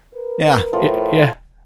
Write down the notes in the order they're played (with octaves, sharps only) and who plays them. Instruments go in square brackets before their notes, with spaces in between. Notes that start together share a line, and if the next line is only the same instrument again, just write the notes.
[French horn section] A#4 B4
[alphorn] A2 [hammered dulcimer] F3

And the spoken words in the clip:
Ja, Ja, ja,